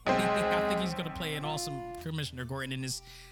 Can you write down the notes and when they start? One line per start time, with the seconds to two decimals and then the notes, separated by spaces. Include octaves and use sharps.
0.07 B1 G#3 C4 C5
1.43 F4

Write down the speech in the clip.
I think he's going to play an awesome Commissioner Gordon in this